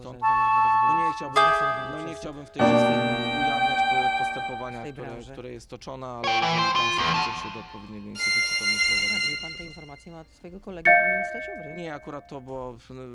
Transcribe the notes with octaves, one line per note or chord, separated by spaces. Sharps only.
A5 C#6 E6
G#4 E5 D6 G6
B2 A#3 D4 G5
C#5 G5
E3
C5
F4
E2
F#5 A5
F6 C7
D#5 F5 G6 A6 C#7